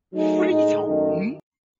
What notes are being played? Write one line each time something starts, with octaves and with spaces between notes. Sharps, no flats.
F#3 A3 D#4 G#4
A2 G#3 D#4
F#2 D#3 A3 D#4